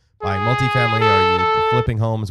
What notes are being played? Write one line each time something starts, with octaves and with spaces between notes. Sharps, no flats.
G#4
A4
A4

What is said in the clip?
buying multifamily? Are you flipping homes?